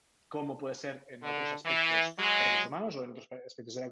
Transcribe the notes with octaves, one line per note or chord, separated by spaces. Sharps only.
D3
E3
F#3 G#3